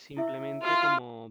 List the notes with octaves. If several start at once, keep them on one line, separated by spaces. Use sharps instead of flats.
E4 E5
F4